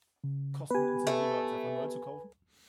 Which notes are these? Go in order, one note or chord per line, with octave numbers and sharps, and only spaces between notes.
C#3
B3 G4 B4 G#5
A3